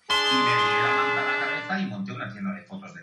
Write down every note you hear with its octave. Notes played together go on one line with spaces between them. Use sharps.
D4 G#4 C6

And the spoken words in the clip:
Y me lié la manta a la cabeza y monté una tienda de fotos de